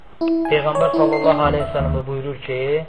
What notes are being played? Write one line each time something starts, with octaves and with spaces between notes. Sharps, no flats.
E4
G#5
C#5
E4
C7
D4
E2
E5
D#2